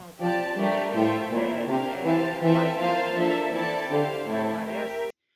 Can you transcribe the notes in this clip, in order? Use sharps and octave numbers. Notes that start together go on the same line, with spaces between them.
F3 C4 G4 D5 A5
G3 A3 D4 G4 A#4 D5
A2 F4 A4 C5 E5 G5
A#2 A3 C4 E4 A#4
C3 D4 G4 A#4 F5
E3 G4 C5 F5 A5
E3 C4 F4 A4 E5 G5
F3 A#3 F4 C5 F5 A5
F3 A#3 D4 A4 E5
E3 C4 E4 A4 D5 A5
D3 G4 C5 F5
A2 A3 C4 E4 A4 C5
G4 A#4 E5 G5